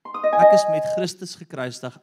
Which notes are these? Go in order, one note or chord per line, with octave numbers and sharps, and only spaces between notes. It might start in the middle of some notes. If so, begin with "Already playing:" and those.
C6
D#6
D#5
G#5
D#5